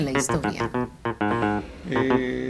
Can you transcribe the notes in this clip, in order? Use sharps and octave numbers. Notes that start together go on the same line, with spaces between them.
C#3
A#2
G#2
A#2
B2
A#2
G#2
A#2
G#2
A#2
B2